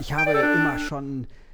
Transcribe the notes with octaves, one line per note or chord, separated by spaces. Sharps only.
G5
D5
A4
D4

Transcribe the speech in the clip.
ich habe immer schon